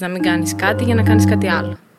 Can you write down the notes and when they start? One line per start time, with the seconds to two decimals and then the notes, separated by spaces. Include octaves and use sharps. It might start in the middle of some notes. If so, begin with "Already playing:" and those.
0.20 G2 D#4
0.63 F#4 C5
1.07 D#4
1.51 F#4 C5